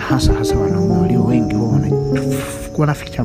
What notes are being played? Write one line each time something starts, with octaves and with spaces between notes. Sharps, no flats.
D#4
G4
G4
F3
F3
A#3
D#4
G#3
C#3
G#4
C4